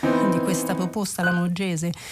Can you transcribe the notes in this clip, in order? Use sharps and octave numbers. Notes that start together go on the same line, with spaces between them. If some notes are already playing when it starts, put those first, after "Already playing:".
E3 B3 C4 D#4
C5 F#6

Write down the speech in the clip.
di questa proposta Lamorgese